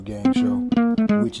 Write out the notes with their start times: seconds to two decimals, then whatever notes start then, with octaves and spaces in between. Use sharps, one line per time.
0.25 C4
0.36 B3
0.72 B3
0.77 A#3
0.98 A3
1.09 G#3